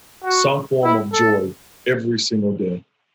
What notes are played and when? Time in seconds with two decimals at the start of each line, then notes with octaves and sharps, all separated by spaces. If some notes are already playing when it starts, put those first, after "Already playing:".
0.24 F#4
0.83 E4
1.13 A4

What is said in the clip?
some form of joy every single day.